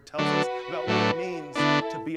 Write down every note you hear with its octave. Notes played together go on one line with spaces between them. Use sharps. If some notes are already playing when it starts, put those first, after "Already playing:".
D3 F#3 A3 D4 F#4 B4
A2 F#3 A3 D4
D3 B3 D4 E4 A4